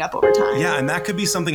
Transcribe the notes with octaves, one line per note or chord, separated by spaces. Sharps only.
G#4 C5